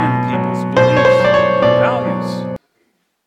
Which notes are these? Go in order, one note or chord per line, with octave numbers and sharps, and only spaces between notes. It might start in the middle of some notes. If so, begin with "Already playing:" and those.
Already playing: B2 F#3
F#3
B2 C5
C#5
C5
F#3 D5
C#5
B2 D5
F#3